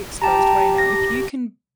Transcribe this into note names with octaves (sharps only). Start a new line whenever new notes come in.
G4 G5 A5 A#5
A#6